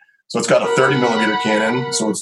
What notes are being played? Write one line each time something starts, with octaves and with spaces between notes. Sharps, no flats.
A#4 F#5 B5